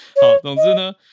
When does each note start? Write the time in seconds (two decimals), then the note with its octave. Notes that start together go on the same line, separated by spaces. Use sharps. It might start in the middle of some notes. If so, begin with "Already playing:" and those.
0.16 C#5
0.57 D#5